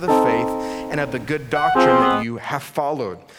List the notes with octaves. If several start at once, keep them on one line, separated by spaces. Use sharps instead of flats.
C4 D#4 A4
F#5
F3 C4 G#4
G#3 B3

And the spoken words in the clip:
the faith and of the good doctrine that you have followed.